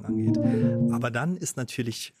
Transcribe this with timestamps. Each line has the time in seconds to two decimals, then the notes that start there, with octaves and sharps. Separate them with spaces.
0.09 A2
0.26 A#2 D#4
0.36 D4
0.44 A#2 C4
0.53 A4
0.62 A#2 C5
0.80 A#2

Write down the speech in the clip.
mhm. angeht. Aber dann ist natürlich